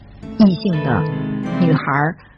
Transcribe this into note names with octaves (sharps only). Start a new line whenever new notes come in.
A3
D#3 A4 B4
C3 G#3
E3 F3 C4 C5 D5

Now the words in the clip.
异性的女孩